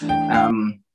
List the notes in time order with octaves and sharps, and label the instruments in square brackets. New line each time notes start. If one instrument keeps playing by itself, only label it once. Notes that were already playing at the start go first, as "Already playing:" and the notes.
Already playing: [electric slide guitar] E3 A3 D4
[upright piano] G5
F5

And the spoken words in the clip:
Ähm,